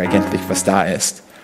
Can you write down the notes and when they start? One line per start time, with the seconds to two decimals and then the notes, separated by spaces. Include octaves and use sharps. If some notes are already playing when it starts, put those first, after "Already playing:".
0.06 F2
0.10 F#2 D#4
0.51 C#4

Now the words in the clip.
eigentlich, was da ist.